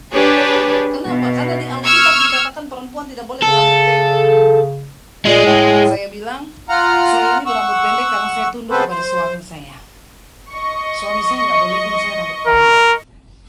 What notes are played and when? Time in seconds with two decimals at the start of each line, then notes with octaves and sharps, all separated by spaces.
0.12 D4 G4 G#4 B4 C#5
1.07 B2
1.85 C#6 E6 F6 G#6
3.42 C#3 A4
5.25 A#2 G#3 G#4
5.45 A2
6.69 F4 F#5 A#5 F6
7.46 F#5 C#6 E6
8.70 C#3 B3 C4 A4 B4 C5
8.90 C5
10.51 D#5 C#6
12.47 A#4